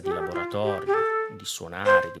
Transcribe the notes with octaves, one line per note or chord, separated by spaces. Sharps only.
G4
A4
G4
F4
G4
G4
A4
C5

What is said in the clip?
di laboratorio, di suonare, di